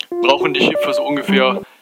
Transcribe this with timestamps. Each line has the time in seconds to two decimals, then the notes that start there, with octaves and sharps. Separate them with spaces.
0.12 F4
0.41 F#4
0.75 D5
1.28 G3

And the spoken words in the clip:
brauchen die Schiffe so ungefähr